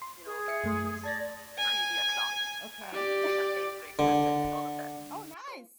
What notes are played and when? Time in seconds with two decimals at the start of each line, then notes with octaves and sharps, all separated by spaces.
0.02 C6
0.26 G#4
0.48 E5 C#7
0.64 F#2 A3 C6
1.04 D5 A5 G#6 A#6
1.58 G#5
2.93 G4 D5
3.99 D3